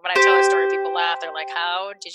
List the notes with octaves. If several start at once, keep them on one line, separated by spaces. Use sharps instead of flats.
G4 C5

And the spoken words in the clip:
when I tell a story, people laugh. They're like, How did